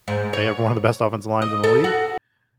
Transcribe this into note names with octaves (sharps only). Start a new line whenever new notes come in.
G#2
C#5
D#5
A4
F#4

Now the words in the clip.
They have one of the best offensive lines in the league.